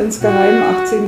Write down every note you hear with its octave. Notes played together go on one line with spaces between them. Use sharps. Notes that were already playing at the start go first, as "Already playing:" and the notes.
F#4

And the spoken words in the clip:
insgeheim. 18